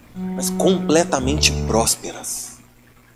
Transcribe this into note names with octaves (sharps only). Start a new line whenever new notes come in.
F#3
D2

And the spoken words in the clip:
mas completamente prósperas.